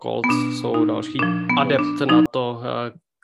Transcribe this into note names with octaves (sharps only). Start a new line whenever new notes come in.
B3
B2 D4
D#4
A#2 F3 D4
B3
D4
F3 D#4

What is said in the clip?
Colts jsou další adept na to, eh,